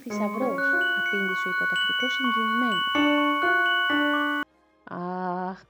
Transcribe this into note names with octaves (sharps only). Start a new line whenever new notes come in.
G#3 C#7
C#6
C#4
F#6
F4
F#7
C#7
C#6
F#6
F#7
C#7
C#6
F#6
F#7
D4 C#7
C#6
F4 F#6
F#7
D4 B6
D6